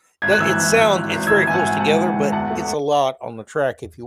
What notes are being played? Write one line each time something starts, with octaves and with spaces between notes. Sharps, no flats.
G#1 G#6
F#6
E3 E6 G#6
G#1
G#1
E3
G#1
E3 E6 G#6
G#1 G#5
F#5 A5
G#1
G#2 F#5 A5
E3
G#1
E2 F#5 A5
A3